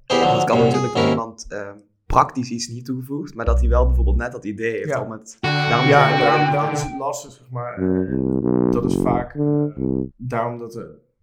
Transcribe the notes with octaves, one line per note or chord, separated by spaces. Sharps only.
E2 E3 E4 G4 G#4 C5
D3 F3 F#3
C2 F#2 A#2
G#4
D#2 G#2 C#4 E4 A#4
B1
D3 F#4 G5
F#2
C2
B1
F#1
D3
C2